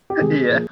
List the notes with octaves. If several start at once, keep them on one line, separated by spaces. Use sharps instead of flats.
G4
C3 D#3 G#3 G#4
A#2 F3 A#3